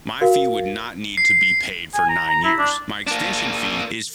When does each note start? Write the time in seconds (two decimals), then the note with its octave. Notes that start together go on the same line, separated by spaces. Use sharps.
0.21 F#4 A#4 F5
1.17 C7
1.94 G#5
2.09 A#5
2.30 A#5
2.44 E4
2.59 D4
3.07 A#3 D4